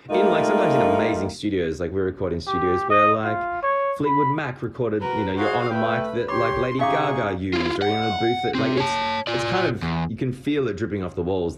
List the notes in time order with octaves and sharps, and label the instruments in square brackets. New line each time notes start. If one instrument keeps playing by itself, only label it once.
[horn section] G3 A3 A#3 D#4 F4 A#4
[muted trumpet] G4
D#5
F4
C#5
B5
[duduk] F#4 [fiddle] A#4 B4
[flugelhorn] F#4 [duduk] G#4 [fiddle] C5 F5
[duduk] A3 [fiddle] B4 [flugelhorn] G5
[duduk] G4 [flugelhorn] C#5 [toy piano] B5 D6 [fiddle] C6
[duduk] C3 [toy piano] C#4 F5 D6 [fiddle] D#4 C#6 [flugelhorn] G#4
[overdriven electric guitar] E4 F4
F#5
C3 C4
C#5 A5
F4 D5
E2